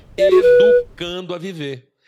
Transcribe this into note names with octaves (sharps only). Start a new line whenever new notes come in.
D5
F#4
B4